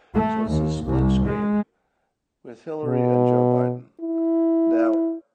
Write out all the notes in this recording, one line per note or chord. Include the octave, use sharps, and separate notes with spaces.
A3
D#2
C2
G#3
B2
E4